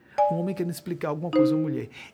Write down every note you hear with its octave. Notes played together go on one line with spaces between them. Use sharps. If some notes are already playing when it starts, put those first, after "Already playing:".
D5 G#5
D#4 C5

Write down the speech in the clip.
Um homem querendo explicar alguma coisa a uma mulher.